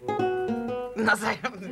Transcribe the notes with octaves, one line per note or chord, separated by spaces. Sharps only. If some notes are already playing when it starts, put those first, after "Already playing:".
Already playing: B2
G#4
F#4
A#3
B3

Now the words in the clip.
No saben.